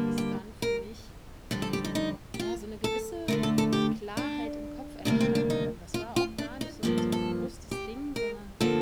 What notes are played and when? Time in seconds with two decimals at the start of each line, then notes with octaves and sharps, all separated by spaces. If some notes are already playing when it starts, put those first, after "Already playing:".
Already playing: G2 D3 G3 A#3
0.18 G4
0.62 A#4
1.51 F2 D3 G3
1.62 A4
1.73 G4
1.85 D#4
1.95 D#4
2.34 G4
2.39 F4
2.84 A4
3.28 D2 D3 A3 A#4
3.43 A4
3.58 A4
3.72 G4
4.17 D4
5.05 D2 C3 D#3 G3 A#3 D4
5.21 C4
5.35 D4
5.50 D#4
5.94 F4
6.16 F4
6.38 D4
6.61 D#4
6.83 G2 F3 A#3 G4
6.98 A4
7.12 A4
7.71 G4
8.16 A#4
8.60 D3 F3 A#3 A4